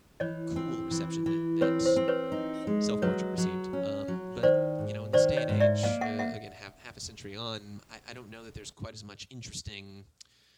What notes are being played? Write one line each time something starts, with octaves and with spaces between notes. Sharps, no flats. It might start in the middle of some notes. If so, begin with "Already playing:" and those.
E3 C#5 D#5
C4
E3
E3
C4 B4 C#5
C5
C4
B4 C#5
D#4
G#3
F#3 B4 C#5
F#3
C#4
F#3
D#3 C5 D5
G#2
D#3 C5 D5
C#5 D#5
G#2
D5 E5
A#3 D#5 F5
E5 F#5
E5 F#5